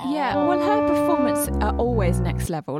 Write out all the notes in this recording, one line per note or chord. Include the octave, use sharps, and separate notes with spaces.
D4
C#2
B1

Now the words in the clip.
on. Yeah, well, her performance are always next level.